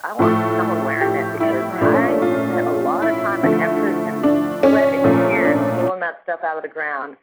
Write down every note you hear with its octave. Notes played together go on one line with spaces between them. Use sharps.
A2 F3 A3
G4
E4
A#2 F3 A3 D4
C#4
D4
F4
E4
D3 F3 A3
D4
C#4
A#2 F3 A3
D4